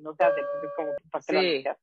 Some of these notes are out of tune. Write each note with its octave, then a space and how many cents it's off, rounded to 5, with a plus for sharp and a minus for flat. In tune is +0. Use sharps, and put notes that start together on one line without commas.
D5 -45